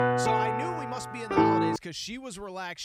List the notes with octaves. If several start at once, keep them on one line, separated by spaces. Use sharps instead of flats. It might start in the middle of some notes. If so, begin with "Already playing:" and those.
Already playing: B2 B4
A4
G4
A2 E3 A4